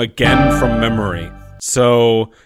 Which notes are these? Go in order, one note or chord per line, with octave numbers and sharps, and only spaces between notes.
G1 G2 D5 G5 E6 G6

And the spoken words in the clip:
again from memory. So